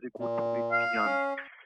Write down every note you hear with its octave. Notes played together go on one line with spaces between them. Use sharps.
A#2
F5
C#4